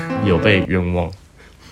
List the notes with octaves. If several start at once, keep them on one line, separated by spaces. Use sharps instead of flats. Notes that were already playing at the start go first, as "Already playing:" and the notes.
Already playing: E3
C4
A2
A3
E3 C#4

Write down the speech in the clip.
有被冤枉？